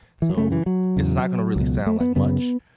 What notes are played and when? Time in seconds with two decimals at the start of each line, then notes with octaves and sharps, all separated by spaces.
0.22 E3
0.29 F#3
0.37 F#2 C#3 A3
0.52 E3
0.66 F#3
0.96 E2 C#3
1.56 C#2 B2
1.86 A3
2.00 B3
2.16 F#2 C#3 B3